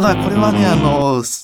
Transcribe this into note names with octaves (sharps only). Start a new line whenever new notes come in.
G#1
A2
G#2
C#2